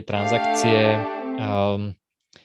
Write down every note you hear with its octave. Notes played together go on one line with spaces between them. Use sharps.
A3 D4 G4 F5
C4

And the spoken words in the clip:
transakcie um,